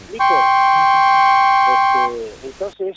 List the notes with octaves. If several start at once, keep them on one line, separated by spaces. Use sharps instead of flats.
G5 C6 C#6